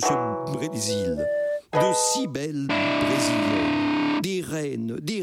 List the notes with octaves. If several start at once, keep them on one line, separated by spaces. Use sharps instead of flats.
E3 F#3
B4
D5
G#4 B4 D#5 A5
D4 E4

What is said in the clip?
ce Brésil, de si belles Brésiliennes des reines, des